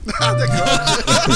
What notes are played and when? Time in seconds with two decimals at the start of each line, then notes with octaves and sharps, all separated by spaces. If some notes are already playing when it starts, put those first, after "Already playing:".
0.18 B2 D5
0.50 C#3 F5
0.65 D3